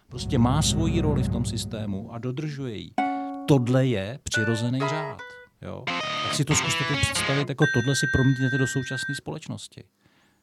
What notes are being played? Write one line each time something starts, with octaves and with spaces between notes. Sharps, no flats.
G1 C2 A2 F#3 G#3
C#4 F#5
D5 A5 F#6
G#4 A#4 E5 B5
B4
F3 C4
D2 D#5
C3 F3
E3
C#4
F3 G#3
G6 A#6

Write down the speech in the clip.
Prostě má svoji roli v tom systému a dodržuje ji. Tohle je přirozený řád. Jo? Tak si to zkuste teď představit, jako tohle si promítnete do současné společnosti.